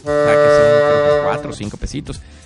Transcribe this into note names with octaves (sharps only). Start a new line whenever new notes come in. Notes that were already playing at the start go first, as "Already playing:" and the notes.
D3